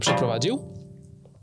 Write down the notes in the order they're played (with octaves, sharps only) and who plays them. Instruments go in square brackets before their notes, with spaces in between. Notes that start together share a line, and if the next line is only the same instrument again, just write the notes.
[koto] C#3 F3 G3